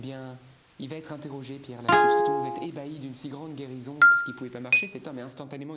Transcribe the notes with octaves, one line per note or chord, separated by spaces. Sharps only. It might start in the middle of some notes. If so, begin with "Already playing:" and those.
F4 G#4
F6
D#7